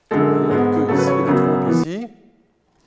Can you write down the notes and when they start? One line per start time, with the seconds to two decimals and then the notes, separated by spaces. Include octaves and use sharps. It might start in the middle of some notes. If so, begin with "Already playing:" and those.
0.11 F#2 D3 G#3 A4
0.50 G#2 G#3 B3
0.89 C#3 F#3 A3 A4
0.98 B4
1.07 C#5
1.27 F#2 C#3 F#3 B3
1.66 E3 B3